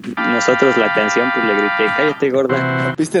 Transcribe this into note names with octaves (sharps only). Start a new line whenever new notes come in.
D#5 F5 G5 A5 B5 D6
C3 E3 F#4 C5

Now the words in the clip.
nosotros la canción, pues le grité, cállate gorda. Viste